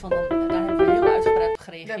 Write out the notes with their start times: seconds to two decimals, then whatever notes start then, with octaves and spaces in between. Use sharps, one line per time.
0.11 C5
0.31 E4
0.50 E4
0.68 E4
0.79 G4
0.88 F4
1.02 G4
1.06 A4
1.26 A4